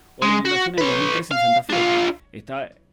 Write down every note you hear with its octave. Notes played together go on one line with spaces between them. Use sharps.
G#3
F#4
B4 C#5
F5
D4 F4